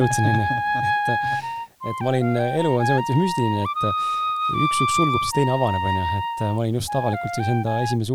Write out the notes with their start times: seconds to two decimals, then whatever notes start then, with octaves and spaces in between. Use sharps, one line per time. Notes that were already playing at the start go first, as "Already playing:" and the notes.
Already playing: G#5
1.42 A#5
1.81 C6
2.01 G5
2.20 F5
2.39 G5
2.59 A#5
2.79 G#5
2.98 A#5
3.65 D6
3.75 D#6
4.54 D6
5.32 A#5
6.88 G#5
7.13 F5
7.40 G5
7.65 G#5